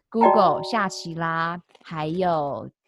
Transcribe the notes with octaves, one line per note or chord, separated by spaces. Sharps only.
F#4 D5 D#5 G5 A5 A#5